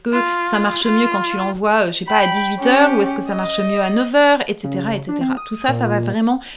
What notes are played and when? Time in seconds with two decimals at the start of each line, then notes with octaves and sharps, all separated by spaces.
0.13 F4
0.84 F4
2.07 G5 B5
2.59 C#4 G4
3.30 D#5
4.64 C#3
5.09 D4
5.21 C4
5.37 D#6
5.68 A#2